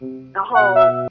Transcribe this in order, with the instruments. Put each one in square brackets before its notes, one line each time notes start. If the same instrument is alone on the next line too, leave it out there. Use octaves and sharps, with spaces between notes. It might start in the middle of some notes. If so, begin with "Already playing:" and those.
Already playing: [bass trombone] C3
[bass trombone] B2 [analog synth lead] F#5
[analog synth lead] E5